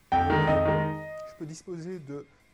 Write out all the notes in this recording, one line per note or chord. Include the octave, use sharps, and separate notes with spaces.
F2 G5
D#3 G#3
F2 D#5
D#3 G#3